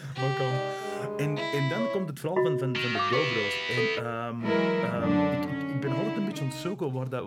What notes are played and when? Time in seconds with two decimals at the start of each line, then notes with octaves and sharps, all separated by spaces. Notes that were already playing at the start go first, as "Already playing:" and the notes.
0.15 G4
0.47 G#2 D5
0.81 G2 G#3
1.36 E4
1.75 C#5
2.36 F#4 D#5 B5
2.75 D#3
2.95 F5 D6
3.13 B3 E4 G4 B4
3.77 A4
4.42 E3 F#3 G#3 E4 A#4
4.94 F#2 D3 D4
5.48 C#4
5.81 D3 E4
6.31 D#4